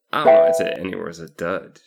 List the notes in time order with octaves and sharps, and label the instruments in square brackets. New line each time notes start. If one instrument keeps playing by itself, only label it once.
[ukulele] B4 E5 G5